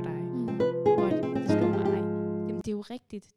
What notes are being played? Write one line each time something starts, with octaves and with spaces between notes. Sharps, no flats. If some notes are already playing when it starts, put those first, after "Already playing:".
Already playing: C3 F3 G#3
C4
B4
G#4
F4
D#4
C4
C4
G#2 F3 G#3 D#4
F4
G4
G4